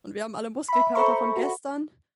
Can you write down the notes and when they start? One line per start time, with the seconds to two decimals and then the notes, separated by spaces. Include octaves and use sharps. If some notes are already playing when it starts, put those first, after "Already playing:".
0.68 E5 B5
0.95 A4 C5 A#5 B5 C#6
1.37 F#4